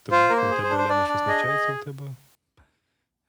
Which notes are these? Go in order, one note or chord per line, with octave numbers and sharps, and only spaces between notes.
F4 C5
A#3 A#4
C5
G#4
C5
D4
C5
D4 D5
D4
G#4 D#5
G#4